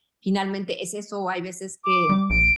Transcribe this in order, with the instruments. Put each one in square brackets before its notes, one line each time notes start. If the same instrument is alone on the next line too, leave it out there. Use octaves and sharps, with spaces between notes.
[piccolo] D6
[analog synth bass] G3
[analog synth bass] A#1 [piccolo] D7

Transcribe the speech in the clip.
Finalmente, es eso. Hay veces que,